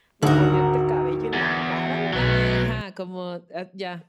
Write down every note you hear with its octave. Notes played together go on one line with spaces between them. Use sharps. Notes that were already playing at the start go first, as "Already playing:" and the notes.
G#1 D2 F#4 A#4
E2
B1 B2 F#3 B3